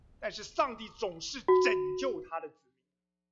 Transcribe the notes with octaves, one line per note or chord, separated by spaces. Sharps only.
F#4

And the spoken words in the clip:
但是上帝总是拯救他的子民。